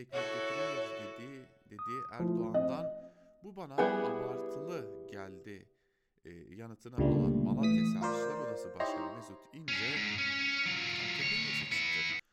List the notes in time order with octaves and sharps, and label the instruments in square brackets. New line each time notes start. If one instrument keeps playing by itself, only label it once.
[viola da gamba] E4 F#4 A4 [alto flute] C#5
[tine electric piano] D#6
F3 A3 E4
[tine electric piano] C4 [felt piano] D#5
[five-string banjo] G3 B3 E4 G#4
[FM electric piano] C#2 A#2 D3 G3 A3
A2 E3 D#6 B6
F4 A#4 C5 D5
D#4 E4 G4 C5 C#5 A#5
[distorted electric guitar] C#4 D4
G#2
C#4
F#3 F4
D2 C#5
B3 E4